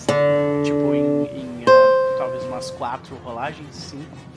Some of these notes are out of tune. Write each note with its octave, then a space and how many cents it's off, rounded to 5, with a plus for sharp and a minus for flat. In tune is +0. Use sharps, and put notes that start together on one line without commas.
D3 -20
C5 +0